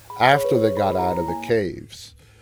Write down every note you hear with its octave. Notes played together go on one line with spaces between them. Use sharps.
G#4 B5
G#4 C#5
B4
G#4 C#5
G#4 B5
E4 A#5
A#3
G#5